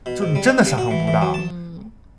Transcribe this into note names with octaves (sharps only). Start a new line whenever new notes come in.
B2
G#2
G3
D#4
G2
F#4
E3
E3
F#3
A5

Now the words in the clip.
就是你真的想象不到。嗯，